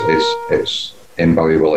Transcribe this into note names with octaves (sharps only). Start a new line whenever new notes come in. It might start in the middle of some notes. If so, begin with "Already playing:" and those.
Already playing: A#4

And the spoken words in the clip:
it's it's invaluable.